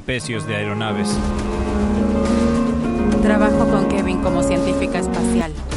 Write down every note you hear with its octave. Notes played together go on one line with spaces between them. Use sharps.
D#3
D#3
D#3
G#4
F3
G#2
F3
G#2
F2
F2
F2
G#3
A#3
C#4
F3
A#3
D#3
C4
D#3
F4
G#2
C#4
C#4
G#2
D#3
D#3
F2
F2
F2
C#3
F3
F2
C4
A#2
F#3
A#2
A#3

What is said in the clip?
pecios de aeronaves. Trabajo con Kevin como científica espacial.